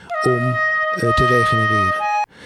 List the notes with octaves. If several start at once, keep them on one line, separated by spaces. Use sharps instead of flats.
F5
D#5
D#5
G#5